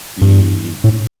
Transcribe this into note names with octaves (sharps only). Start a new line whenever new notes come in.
G2
A2